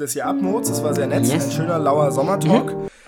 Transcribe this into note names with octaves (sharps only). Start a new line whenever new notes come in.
C#4
A3
A#2
F3
C#4
A#2
D#3
G3
D#3
G2
D#3
G3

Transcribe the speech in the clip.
das hier ab, Moritz. Das war sehr nett. Yes. Ein schöner, lauer Sommertalk. Mhm.